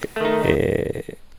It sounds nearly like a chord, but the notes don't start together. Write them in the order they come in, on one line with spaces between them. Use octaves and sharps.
A3 D#3 D#4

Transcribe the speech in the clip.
えー